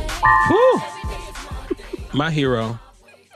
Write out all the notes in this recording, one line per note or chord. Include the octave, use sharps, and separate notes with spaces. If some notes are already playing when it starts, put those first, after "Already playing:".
A5 B5 C6 D6 A6 A#6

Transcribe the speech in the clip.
Woo. My hero.